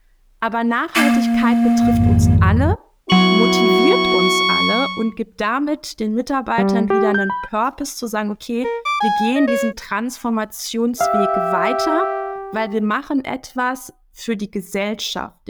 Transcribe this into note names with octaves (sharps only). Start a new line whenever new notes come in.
A#3
G#1 F2
F#3 B3 E4 F#4 C#6 F#7
G3
G4
G6
B5
A#4
D6
G#5
D#5
C#5
G4 E5 F5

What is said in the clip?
Aber Nachhaltigkeit betrifft uns alle motiviert uns alle und gibt damit den Mitarbeitern wieder einen Purpose zu sagen, okay, wir gehen diesen Transformationsweg weiter, weil wir machen etwas für die Gesellschaft.